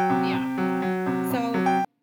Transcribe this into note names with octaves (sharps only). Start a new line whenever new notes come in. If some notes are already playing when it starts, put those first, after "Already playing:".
Already playing: F#3 G5
C3
C3
F#3
F#3
C3
C3
F#3
G5